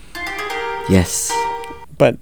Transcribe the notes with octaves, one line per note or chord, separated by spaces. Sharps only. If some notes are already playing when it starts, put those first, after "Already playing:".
F4
G4
G#4
G4 A#4
G4 A#4